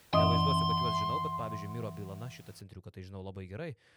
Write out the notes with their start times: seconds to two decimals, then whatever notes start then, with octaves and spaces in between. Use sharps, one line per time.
0.14 F#2 E3 D#5 E5 F#5 C6 D#6